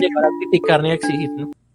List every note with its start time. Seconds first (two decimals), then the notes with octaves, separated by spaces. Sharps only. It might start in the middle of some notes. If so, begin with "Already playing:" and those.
Already playing: D4
0.23 F4
0.64 A4
1.03 D4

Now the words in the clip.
llegar a criticar ni a exigir, ¿no?